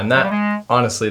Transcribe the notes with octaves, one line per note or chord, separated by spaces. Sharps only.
F#3
G3
G#3